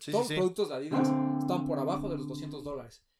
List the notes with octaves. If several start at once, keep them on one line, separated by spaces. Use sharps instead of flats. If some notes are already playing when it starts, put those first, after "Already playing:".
D3 C4 C6